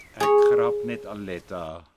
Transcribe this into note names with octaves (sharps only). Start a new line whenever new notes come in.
G#4 C#5